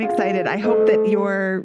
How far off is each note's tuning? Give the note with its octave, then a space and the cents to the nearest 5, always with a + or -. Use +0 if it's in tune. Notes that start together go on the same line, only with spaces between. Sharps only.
F4 +0 G#4 +0
A3 -20 C5 -15 D#5 +0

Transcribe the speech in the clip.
excited. I hope that your